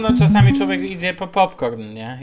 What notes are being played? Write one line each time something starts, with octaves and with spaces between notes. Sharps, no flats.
B3
D#3
G#3
B2
C#4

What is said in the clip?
no czasami człowiek idzie po popcorn, nie?